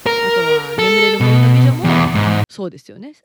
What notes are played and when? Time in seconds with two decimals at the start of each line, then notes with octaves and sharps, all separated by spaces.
0.06 A#4
0.79 A4
1.21 B2
1.84 E2
2.15 G#2